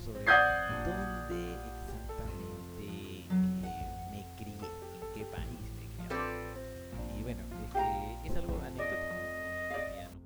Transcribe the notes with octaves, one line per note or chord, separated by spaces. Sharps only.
D5 F#5 D#6 G6 G#6 C7
F#3
F#5
C4 A4 B4 C5 D5
G4 F5 A#5
D5 D#5
D5 F5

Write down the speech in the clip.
sobre dónde exactamente eh, me crié, en qué país me he criado. Y bueno, es que es algo anecdótico, en realidad no